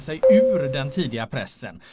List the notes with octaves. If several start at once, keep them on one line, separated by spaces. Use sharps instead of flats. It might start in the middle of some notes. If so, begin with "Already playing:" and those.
C5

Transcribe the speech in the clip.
sig ur den tidiga pressen.